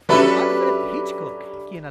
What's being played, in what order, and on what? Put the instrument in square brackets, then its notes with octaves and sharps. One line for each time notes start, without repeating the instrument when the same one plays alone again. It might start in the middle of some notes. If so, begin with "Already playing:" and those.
[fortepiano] F#3 C#4 [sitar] D4 A4 B4 [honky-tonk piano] G4 E5 B5